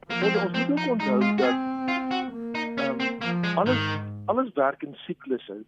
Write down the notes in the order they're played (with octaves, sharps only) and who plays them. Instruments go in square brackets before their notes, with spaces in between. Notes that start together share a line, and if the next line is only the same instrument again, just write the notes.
[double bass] F3 [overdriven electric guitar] A#3
[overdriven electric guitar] C4
A#3
C4
D#4
[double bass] G#3 [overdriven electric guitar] D#4
[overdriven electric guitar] F4
F#4
[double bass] C4 [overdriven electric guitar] G#4
[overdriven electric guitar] F4
F#4
[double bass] A#3
[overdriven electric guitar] D#4
C#4
C4
[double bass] F3 [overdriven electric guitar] A#3
[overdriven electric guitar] G#3
[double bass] G#2 [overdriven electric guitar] D#3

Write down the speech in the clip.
ons ons moet ook onthou dat ehm um, alles alles werk in siklusse.